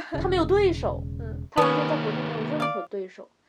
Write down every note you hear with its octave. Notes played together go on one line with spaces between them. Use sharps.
E1 C#3
D#3 A#3 B3 C#4 G4 B4
D5 F5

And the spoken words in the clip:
他没有对手， 嗯，他完全在国内没有任何对手，